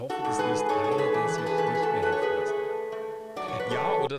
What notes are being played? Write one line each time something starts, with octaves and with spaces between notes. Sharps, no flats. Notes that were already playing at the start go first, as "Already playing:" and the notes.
F#4 A4
G#2
G#4 B4
G#2 A4 C#5
G#4
A4
G#4 B4
E3
B4
A4
G#4 B4
A3 B4
A4
G#4
F#4 A4
A3 B4
C#5
G#4 B4
A3
A3
F#3 D5
C#5
B4
A4 C#5
E2